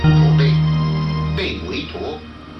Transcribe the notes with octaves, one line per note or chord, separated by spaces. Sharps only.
D#3